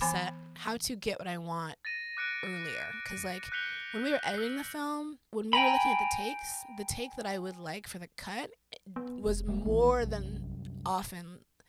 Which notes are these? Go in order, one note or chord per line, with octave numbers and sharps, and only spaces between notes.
E3 B3 G#5 B5 D6
A6 A#6 D#7
D6 F#6 C#7 D7
F#6 G6 B6 C#7 F7 G7
E6
G5 G#5 A#5 B5
B3
F1
C#2 G#3 A#3
A#1 D#3 E3 A#3
C2 F#2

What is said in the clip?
set how to get what i want earlier. Because like when we were editing the film when we were looking at the takes the take that i would like for the cut was more than often